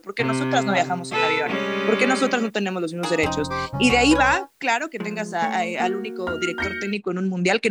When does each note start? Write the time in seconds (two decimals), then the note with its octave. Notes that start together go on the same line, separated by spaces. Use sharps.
0.18 C3
1.11 A4 B4
1.48 G3 G#3 C#4
3.03 A#3 D4 G#4
3.23 F1 F3 C4 C#4 D#4
3.50 G4 C5 D6
3.73 F1 C#3 G3 C#4
3.90 C2 F#4
4.11 B4 C#5
5.00 F3 G#3
5.42 A3 C#5
5.80 A#3 F#4
6.27 F6
6.58 G6 A#6 C#7